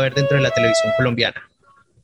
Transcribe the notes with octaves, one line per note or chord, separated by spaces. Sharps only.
C#5
E5